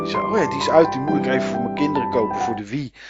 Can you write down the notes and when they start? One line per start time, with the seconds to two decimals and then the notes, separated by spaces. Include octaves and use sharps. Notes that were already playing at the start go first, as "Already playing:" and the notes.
Already playing: G2 E3 G3 D6
0.15 C6
0.38 A5
0.61 B5
0.84 G5
1.08 C3 E3 G3 D4 G5
1.31 E5
1.54 G5
1.78 B5
1.95 A5
2.13 B5
2.31 G5
2.40 F#5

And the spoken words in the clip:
Die zei, oh ja, die is uit. Die moet ik even voor mijn kinderen kopen voor de Wii.